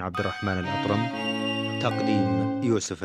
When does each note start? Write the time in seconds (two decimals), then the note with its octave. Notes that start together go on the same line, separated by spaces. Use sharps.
0.15 F#5 D#6 G6
0.64 C#3 D#4 F5
1.13 A2 C#4 F7
1.90 C#4 C5 G5